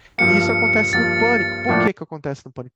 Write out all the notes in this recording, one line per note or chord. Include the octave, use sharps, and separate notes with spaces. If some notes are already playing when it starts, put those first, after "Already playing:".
G2 F3 A#3 C#7
G2 F3 A#3 A6
A2 F3 A#3 D4 A4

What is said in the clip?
E isso acontece no pânico. Por que, que acontece no pânico?